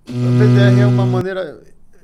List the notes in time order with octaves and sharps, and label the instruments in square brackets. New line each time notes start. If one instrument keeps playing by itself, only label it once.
[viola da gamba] B2